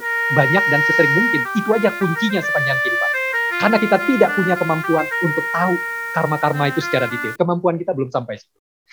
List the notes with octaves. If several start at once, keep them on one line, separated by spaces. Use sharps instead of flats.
A#4
G4
F4
G4
A#4
C5
D5
C5
A#4
F4
F4
F4
D4
F4
G4
C5
A#4
A#4
C4
F4
D4